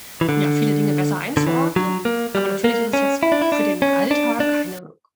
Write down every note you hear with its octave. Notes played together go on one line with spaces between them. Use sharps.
E3
D3
D3
E3
F#3
A#3
G3
A#3
C#4
E4
D4
E4
D4
C#4
D4
D4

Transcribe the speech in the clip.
ja, viele Dinge besser einzuordnen. Aber natürlich ist es jetzt für den Alltag keine